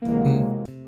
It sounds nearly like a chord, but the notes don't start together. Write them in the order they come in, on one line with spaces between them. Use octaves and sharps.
A#3 E3 G#3 C3 F#3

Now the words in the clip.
mm,